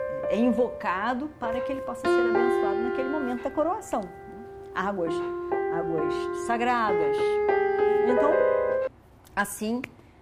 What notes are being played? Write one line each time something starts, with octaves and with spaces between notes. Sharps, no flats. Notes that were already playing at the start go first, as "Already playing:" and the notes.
Already playing: C5 D5
D5
C5
F4
G4
F4
G4
F4
G#4
G#4
G4
G#4
B4
D#5
D5
C5
B4
C5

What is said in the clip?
é invocado para que ele possa ser abençoado naquele momento da coroação águas, águas sagradas. Então, assim,